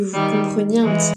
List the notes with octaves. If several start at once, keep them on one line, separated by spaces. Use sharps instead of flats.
D#3 G3
E3 G#3